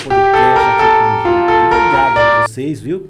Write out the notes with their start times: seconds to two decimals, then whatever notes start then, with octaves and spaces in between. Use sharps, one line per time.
0.10 G4
0.33 A4
0.56 A#4
0.79 A4
1.25 F4
1.48 A4
1.71 A#4
1.93 A#4
2.16 D5